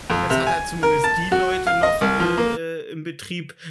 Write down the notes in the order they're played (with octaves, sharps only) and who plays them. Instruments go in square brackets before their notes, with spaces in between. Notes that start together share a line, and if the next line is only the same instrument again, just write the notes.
[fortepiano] F2
C3
G#5
A#4
A5
F#4
F5
D#5
C2
F3
A#3